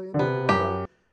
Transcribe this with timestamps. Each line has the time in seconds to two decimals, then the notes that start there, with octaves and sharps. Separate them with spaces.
0.14 D3
0.19 C3 B3
0.49 F#2 G4